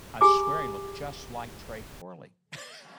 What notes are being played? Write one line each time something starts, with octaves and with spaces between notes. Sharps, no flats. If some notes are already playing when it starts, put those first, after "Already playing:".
G4 G#4 G#5 A#5 D6